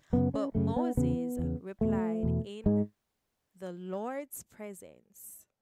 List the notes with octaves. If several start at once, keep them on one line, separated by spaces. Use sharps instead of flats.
F#2 C#3 B3
C#4
F#2 C#3 A3
B3
E2 C#3 B3
E2 C#3
E2 B2 A3
E2 B2
G#2 G#3